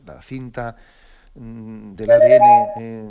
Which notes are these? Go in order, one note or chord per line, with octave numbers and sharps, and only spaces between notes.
D5
D#5
D#5
G#5